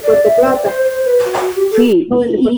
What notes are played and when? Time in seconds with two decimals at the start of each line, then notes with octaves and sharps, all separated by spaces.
0.04 D5
0.24 E5
0.44 D5
0.64 C5
0.84 C5
1.05 B4
1.25 F#4
1.41 F#4
1.56 G4
1.71 A4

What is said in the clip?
Puerto Plata. Sí,